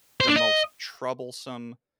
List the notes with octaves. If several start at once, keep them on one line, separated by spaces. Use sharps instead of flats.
C5
D4
D#5